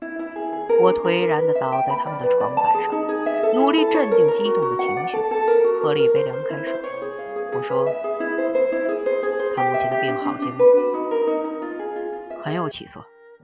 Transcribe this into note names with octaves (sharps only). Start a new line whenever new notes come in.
E4
E4
G#4
G#4
A#4
D4
A#4
A#4
B4
E5
G5
B5
D5
B4
D5
A5
G#4
D#4
G#4
E5
A4
E4
A4
C#5
A#4
A#4
F#4
F#4
F#5
D5
A4
A4
A#4
F#4
A#4
A#4
C5
C5
E4
C5
C#5
G#4
F5
G#4
G#4
B4
E5
G#4
E4
C5
C5
E4
G#4
C5
G#4
C5
G4
E5
G4
D4
D4
D4
B4
F#4
D#4
A#4
D#4
D#4
F4
G#4
F4
F4
E5
G#4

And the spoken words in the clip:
我颓然的倒在他们的床板上，努力镇定激动的情绪，喝了一杯凉开水。我说：“他母亲的病好些吗？”很有起色。